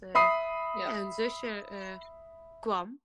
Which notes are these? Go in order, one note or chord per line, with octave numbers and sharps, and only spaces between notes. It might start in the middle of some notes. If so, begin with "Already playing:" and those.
E5 B5 D#6 C7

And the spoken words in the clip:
uh, ja. hun zusje uh, kwam.